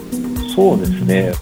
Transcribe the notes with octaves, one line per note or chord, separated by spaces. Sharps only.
B3
F#3
F#3
B2